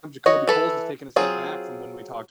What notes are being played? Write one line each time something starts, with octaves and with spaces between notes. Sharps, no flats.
F#4 C#5 D#5
E3 A4 B4
F#3 C4 F4 G#4